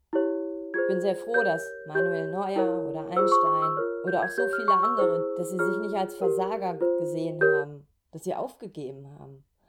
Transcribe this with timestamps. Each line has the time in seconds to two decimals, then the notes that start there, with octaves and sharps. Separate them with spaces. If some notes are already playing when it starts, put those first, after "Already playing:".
0.13 E4 G4 C#5
0.74 F4 G#4 C5 G#6
1.34 G4 A#4 C#5 G6
1.95 G4 C#5 G6
2.56 E4 A#4 C#5
3.16 F4 G#4 C5 E6
3.32 C#6
3.47 C#6
3.62 E6
3.77 F4 A#4 C#5 F6
4.07 G6
4.22 G#6
4.38 G4 C#5 G6
4.53 F6
4.68 C#6
4.83 E6
4.98 E4 G#4 C5
5.59 F4 G#4 C#5 F6
6.20 G4 A#4 C#5
6.81 F4 C5
7.41 G4 A#4 C#5 G6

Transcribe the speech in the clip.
Ich bin sehr froh, dass Manuel Neuer oder Einstein oder auch so viele andere, dass sie sich nicht als Versager gesehen haben, dass sie aufgegeben haben,